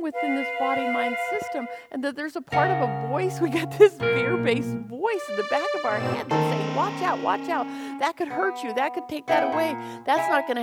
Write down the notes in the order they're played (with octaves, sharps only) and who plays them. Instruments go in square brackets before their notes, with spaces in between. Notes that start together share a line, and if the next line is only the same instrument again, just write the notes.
[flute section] B4 F5
[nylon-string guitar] C#3 [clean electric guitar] A#4 F#5
[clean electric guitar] B1 A#2 A#4 [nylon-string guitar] A#3
[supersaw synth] D5
G#2 B2 C4 E7
[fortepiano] D#3 [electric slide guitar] C#4 C5 [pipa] A4
[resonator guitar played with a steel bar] B3
B3 E4 G5
A#2
E4 E5 G#5 A#5